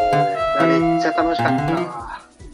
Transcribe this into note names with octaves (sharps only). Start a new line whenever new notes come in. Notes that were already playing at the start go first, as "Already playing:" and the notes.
Already playing: F5
D3
E5
E3
F5
A#2
C3
D3
E3
F3